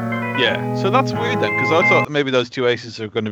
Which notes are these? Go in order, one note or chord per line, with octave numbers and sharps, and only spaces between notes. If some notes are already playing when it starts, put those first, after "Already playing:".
Already playing: A#2 F#3 A3
C5
B4
B4
B2 G#3
A2 E3 G#3
C5
B2 G#3 C5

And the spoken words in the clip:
Yeah, so that's weird then, because I thought maybe those two aces are going to